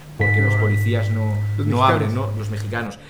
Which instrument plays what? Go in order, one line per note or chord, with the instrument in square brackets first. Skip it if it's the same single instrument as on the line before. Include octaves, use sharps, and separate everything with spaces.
[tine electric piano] G#2 B6